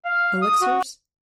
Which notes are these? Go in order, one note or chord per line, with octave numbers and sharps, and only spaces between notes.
F5
D#6
F#4